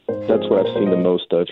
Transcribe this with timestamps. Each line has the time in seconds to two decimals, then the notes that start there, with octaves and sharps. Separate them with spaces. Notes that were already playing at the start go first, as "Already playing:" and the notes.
0.09 G#2 C5
0.31 F3 G#3 C4 G#4
0.53 A#2 A#4
0.65 C5
0.75 F3 G#3 C5
0.86 D#5